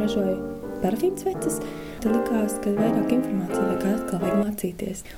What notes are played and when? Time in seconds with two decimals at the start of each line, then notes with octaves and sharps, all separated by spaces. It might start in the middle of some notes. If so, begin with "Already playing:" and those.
Already playing: D3 G3 A#3 C#4
0.62 D3 G3 B3
1.34 E3 A3 D4 F#4 A#4
2.05 A#3 D4 G4 C5
2.77 E3 G#3 C4 D#4
3.48 G#3 C4 F4 A4
4.20 G#3 C#4 E4 G#4 C#5